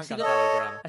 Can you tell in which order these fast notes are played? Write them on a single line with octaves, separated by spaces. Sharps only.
D#5 A4 C#5